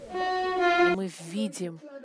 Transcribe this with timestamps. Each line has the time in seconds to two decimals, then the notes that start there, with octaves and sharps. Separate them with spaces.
0.12 F#4
0.59 F4